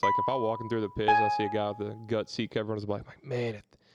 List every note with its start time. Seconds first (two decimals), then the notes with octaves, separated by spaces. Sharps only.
0.03 B5
1.08 G#5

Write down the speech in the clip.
Like if I'm walking through the pits and I see a guy with the gut seat cover on his bike, I'm like, man, it,